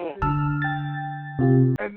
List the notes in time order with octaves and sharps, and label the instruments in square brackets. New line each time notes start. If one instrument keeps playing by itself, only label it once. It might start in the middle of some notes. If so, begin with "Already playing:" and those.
[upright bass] D3 [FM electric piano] A5 E6 F6
[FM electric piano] G5 A6
C3 F4 G4